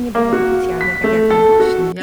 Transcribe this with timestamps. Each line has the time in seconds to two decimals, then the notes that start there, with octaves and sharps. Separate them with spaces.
0.15 A#3
0.33 F#4
0.81 B6
1.04 A3
1.30 A4
1.60 F#4